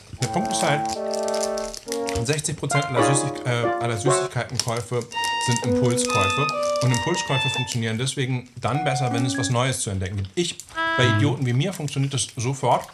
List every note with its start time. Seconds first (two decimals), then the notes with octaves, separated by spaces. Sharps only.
0.19 A2 G5
0.95 A3 G4 D5 D#5
1.88 A#3 C#4 A#4
2.71 F5 C6
2.96 D#4 F4 G#4 C#5 D5 B5
3.63 F4 D5
4.06 F#4 C5 C#5 E5
5.13 A#5
5.65 B3
6.07 A5 D#6
6.52 D5
6.88 A#5
7.30 A5
8.75 F#5
9.11 C#4
9.35 G#6
10.76 E4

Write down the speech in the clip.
Der Punkt ist halt, 60% aller, Süßig äh, aller Süßigkeitenkäufe sind Impulskäufe. Und Impulskäufe funktionieren deswegen dann besser, wenn es was Neues zu entdecken gibt. Ich, bei Idioten wie mir, funktioniert das sofort.